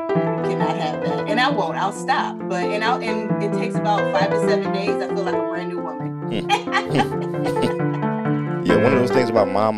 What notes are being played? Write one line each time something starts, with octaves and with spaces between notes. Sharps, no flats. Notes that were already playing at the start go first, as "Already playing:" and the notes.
Already playing: E4
G4
E3
A4
B3
G4
E3 A4
B3
C5
B4
E3 A4
B4
D4
E3
B3
F3
A3
F3
C4 A4
F3 A4
A3 B4
E3
G3
E3
B3 C5
D5
E3
B4
G3
G4
F3 F4
C4 G4
F3 G4
B4
E4 A4
F3
C4
D3
F3
F4
C4 F4
A4
D3 G4
G4
F3 A4
D3 C5
B4
F3 A4
B4
D3
A3
D3
F3
A2 C5
C5
G3 B4
G4
F4 A4
C4 B4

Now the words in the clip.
you cannot have that. And I won't. I'll stop. But and I and it takes about five to seven days. I feel like a brand new woman. Hmm. yeah, one of those things about mom.